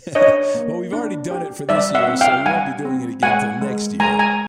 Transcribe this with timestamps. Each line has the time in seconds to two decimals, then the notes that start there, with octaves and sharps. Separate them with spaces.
0.15 D4 C#5 D#5
0.55 A#3
0.93 D4
1.31 G4
1.69 G3 D5 E5
1.95 E5 F#5
2.07 C4
2.21 F5 G5
2.46 G3 F#5 G#5
2.85 C4
3.23 G#3 F#5 G#5
3.61 G#3
4.00 G#3 G#5 A#5
4.19 G#5 A#5